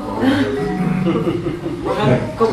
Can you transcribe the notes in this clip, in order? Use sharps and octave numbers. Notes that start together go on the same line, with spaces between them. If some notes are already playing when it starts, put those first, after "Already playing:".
G#4
G4
F#3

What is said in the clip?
to